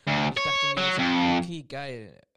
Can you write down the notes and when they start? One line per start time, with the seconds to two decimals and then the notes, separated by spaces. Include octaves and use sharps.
0.08 D2
0.37 C#5
0.77 F#3
0.98 F2